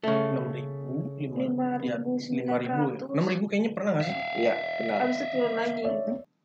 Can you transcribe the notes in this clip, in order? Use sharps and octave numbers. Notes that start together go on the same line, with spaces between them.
C#3 A3
E5 F5
C#5 D5 E5